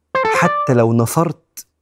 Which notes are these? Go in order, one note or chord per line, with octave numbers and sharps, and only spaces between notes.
C5
A4
C5
D5